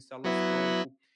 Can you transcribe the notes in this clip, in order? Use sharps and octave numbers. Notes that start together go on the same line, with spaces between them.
F#3 B3 E4